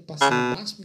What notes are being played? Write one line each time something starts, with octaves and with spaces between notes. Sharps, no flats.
C#3
B2